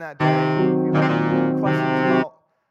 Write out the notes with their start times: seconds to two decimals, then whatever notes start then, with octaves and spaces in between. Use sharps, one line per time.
0.20 C3 D#3
0.56 F#3 C4
0.93 A#2 D#3
1.01 C3
1.09 A#2
1.29 F#3 C4
1.66 C3 D#3
2.02 F#3 C4